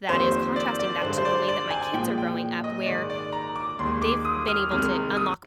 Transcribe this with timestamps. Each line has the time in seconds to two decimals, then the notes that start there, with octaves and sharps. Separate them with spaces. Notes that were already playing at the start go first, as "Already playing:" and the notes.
0.09 F2 D#3 G3 A#3 C5
0.32 C5
0.56 D5
0.79 D5
1.02 G2 D3 G#3 C5
1.18 C5
1.25 D5
1.48 D5
1.71 G#5
1.94 A#2 F3 G#3 G5
2.18 G5
2.64 D#5
2.86 G#2 D#3 G#3 D5
3.10 D5
3.33 A#5
3.56 D6
3.79 D#2 D#3 G#3 C6
4.02 D6
4.25 D#6
4.48 F6
4.71 C2 C3 D#3 G#3 F6
5.17 D#6